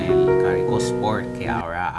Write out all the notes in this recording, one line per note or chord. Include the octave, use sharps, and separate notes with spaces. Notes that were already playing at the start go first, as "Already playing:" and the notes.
Already playing: C#3 F#3 E4
F#4
A#4
B2 F#3
A#2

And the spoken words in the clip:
el Carico Sport, que ahora